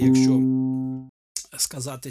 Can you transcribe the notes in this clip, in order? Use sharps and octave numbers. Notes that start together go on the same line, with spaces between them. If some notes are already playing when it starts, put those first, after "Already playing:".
C3